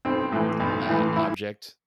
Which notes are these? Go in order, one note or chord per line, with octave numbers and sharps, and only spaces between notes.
B1 C4
A2 E3
B1
A2 E3
E4